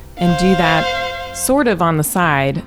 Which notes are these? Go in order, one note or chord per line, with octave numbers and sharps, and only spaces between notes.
C5 F5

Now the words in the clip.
and do that sort of on the side.